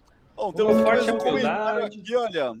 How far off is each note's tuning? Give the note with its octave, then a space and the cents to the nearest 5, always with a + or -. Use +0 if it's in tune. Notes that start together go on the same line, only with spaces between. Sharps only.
A3 +0 C#5 +0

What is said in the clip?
Bom, temos forte um comentário aqui, olha.